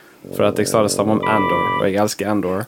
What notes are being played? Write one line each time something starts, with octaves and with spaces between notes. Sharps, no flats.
F#1
B5 D6